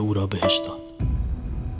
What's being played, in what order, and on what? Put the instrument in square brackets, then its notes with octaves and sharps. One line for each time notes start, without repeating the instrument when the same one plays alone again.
[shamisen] E4 D5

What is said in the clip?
او را بهش داد.